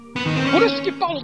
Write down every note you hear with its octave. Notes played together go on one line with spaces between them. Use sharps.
B3
D#3
C4
C#4